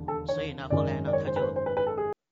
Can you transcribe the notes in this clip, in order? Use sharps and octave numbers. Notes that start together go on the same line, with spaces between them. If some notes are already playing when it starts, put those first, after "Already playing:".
Already playing: E1 D#2 D3
A4
C#5
G#1 F#2 D#3 G#3 C#4 D5
D5
C#5
C5
B4
C5
C5
B4
B4
A4
G#4